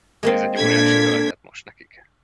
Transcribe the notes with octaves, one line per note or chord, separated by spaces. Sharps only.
G#3 A#3 C4
A#2 D4 A4 G#6 B6